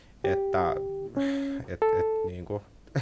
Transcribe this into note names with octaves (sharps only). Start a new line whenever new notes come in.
G4
C#4
A4